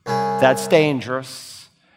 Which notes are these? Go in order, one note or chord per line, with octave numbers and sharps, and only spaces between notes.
C2 C#4 E4 G#4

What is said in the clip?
That's dangerous.